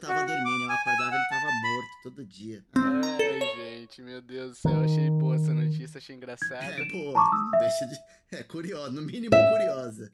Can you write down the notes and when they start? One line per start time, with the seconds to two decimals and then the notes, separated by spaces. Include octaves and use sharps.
0.08 F#4
0.27 F#5
0.45 D6
0.69 G#5
0.86 G#5
0.98 E6
1.12 F#5
1.31 A5
1.47 A5
1.64 B5
2.76 C4
3.03 A#5
3.19 A4
3.41 C#5
4.65 D#3
6.42 G#6
6.62 D#7
6.78 D7 E7
7.15 A5 A#5 C#6 D6
7.32 D#6 E6
7.53 E5
9.32 E5